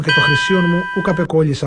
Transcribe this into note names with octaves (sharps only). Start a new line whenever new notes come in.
B5 G6 B6 D#7 F#7 G7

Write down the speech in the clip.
και το χρυσίον μου ούκα πεκόλλησα